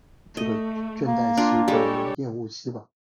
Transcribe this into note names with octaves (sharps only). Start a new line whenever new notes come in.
A3 D#5
A#3
D4 F4
G3 G#3 G4 A4 C#5